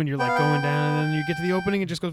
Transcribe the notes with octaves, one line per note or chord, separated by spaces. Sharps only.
B3 G5
F5
G5
B3